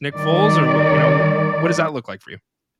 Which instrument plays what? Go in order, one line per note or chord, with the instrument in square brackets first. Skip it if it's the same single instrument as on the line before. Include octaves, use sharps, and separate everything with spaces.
[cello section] D#3 G3 D5